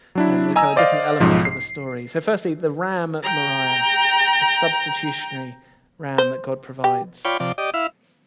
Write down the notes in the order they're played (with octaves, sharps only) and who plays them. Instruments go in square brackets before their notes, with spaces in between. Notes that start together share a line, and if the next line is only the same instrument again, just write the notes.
[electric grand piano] F#3 D4 E4
D#5 G#5 A#5 E6
C5 D5 D#5 F5
B1 G#2 F3
C7
[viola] G5 A#5
[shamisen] C5
G4
[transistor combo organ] F4 C#5 D5 G5 B5
C3 F3 D5
G4 D5 D#5
E4 E5 F5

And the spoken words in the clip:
um, the kind of different elements of the story. So, firstly, the ram at Moriah, this substitutionary ram that God provides.